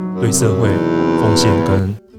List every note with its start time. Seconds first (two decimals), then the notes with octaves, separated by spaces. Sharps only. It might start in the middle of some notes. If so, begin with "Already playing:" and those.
Already playing: F#3 D#4
0.15 F#2
0.27 C3
0.39 F#2
0.62 E2 D#4
0.99 C4
1.36 C3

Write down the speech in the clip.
对社会奉献跟